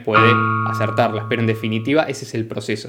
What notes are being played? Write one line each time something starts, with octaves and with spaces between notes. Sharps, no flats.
A2 C#6 D#6 F6